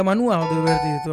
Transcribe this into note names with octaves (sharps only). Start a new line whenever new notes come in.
B4 A5 B5
F#5 A5